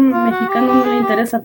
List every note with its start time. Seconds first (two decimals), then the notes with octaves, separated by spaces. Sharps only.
0.12 F4
0.31 F#4
0.48 G4
0.67 G4
0.85 G#4
1.02 G4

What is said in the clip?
mexicano no le interesa